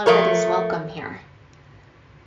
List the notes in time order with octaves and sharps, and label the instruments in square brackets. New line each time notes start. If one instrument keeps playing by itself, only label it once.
[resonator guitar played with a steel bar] F3 A3 A#4 C#5